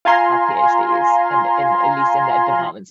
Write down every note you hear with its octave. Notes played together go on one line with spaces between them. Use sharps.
F4 F5 G#5 A#5 C6